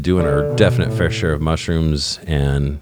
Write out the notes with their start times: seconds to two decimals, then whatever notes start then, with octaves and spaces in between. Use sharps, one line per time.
0.18 D3
0.49 B2
0.81 A2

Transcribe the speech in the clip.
doing our definite fair share of mushrooms, and